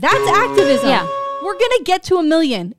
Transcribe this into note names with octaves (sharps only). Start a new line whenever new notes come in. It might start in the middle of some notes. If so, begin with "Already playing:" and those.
C#3
C#5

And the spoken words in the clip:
That's activism. Yeah. We're going to get to a million.